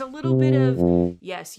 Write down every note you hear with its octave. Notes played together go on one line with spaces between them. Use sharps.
C3
F2